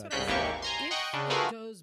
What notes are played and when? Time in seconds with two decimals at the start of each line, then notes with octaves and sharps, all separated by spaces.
0.11 C2 C#3 F#6 G6 B6
0.27 G#1 D#2 E3 A#3 G4 C#6
0.62 G#5 A#5 C6
0.91 D#5 F#5 G5 C#6
1.13 C#3 D4
1.30 A3 F4 F#4 G#4 A#4 B4